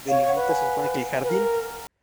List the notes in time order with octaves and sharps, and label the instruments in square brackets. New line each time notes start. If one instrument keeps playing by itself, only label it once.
[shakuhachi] C#5 [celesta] F5
[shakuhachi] C#5
[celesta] F#5
[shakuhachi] B4
[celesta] G#5
[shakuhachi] B4
A#4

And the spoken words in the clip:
delimita, se supone que el jardín.